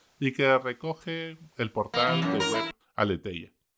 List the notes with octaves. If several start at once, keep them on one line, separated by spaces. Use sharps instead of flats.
A#3
E3
F#2
A#4
E4